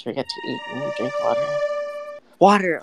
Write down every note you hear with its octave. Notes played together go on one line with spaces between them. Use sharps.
A#5
D5